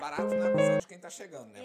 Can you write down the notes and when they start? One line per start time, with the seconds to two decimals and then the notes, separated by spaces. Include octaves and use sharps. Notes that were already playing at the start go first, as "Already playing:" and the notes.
0.18 G#3 C5
0.32 C5
0.36 G#3
0.45 C5
0.54 D#3 C#5